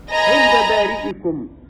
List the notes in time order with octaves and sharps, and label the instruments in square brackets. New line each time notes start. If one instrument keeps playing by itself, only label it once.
[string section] D#5 G#5 A#5 B5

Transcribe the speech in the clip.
Cinda baari'ikum